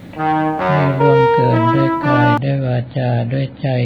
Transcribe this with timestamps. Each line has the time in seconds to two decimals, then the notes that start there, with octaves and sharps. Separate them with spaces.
0.17 D#3
0.57 F#2
1.00 A#4
1.52 E4
2.02 D4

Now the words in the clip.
ไม่ล่วงเกินด้วยกายด้วยวาจาด้วยใจ